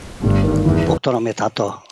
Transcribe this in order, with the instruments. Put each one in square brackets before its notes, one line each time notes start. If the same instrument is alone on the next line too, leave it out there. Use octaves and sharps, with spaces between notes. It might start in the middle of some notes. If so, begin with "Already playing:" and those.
[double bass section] G1 G2 [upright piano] A3
[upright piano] D#3
[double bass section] E2 [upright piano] E3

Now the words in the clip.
po ktorom je táto,